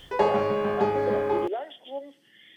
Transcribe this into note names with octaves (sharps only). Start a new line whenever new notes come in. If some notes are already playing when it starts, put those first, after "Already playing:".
B4
G#1 G#4 C#5
G#2
G#2
G#1
G#2 G#4
C#4
G#2
G#4